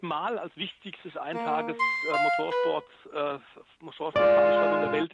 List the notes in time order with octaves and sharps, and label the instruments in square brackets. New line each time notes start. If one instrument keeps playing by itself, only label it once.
[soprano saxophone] A#3
C6
F5
B4
[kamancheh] G#3 F4 [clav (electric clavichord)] D5